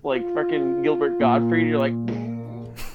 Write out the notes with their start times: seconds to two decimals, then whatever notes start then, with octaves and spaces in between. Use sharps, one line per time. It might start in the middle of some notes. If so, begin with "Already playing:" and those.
0.13 F4
1.20 A#2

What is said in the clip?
like fucking Gilbert Gottfried. You're like, and